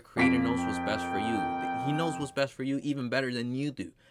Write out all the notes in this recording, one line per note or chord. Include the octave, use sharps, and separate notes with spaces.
C2 F2 A#3 B6 D7
A#4 D#5 G5